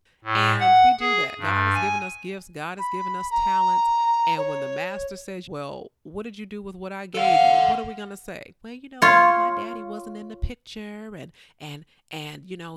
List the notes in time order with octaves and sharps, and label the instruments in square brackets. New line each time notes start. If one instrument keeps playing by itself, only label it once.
[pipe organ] A2
F#5
G#4
G2
G#5
[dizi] B5
A#5
C#5
[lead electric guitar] A4 F#5 [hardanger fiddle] F5
[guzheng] F4 C#5